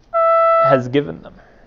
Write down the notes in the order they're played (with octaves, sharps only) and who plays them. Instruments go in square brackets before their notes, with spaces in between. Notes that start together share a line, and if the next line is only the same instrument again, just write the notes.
[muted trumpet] E5